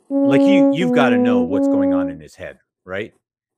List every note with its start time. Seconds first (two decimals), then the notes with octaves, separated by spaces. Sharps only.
0.12 C#4
0.81 B3
1.50 C#4